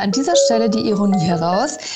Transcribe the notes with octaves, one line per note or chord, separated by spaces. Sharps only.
A#4
C#5
A4
A4
G#4
F#5
A#4
D#5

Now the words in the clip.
an dieser Stelle die Ironie heraus,